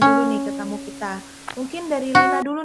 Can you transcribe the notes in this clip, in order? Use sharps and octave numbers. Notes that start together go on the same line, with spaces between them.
C#4
F#4